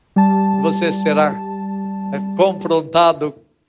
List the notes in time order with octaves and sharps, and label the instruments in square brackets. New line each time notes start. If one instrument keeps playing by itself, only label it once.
[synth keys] G3 A5